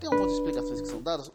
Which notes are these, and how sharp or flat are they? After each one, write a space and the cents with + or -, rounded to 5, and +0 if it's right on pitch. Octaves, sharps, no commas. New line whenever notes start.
D4 +0 B4 -10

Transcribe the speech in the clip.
Tem algumas explicações que são dadas.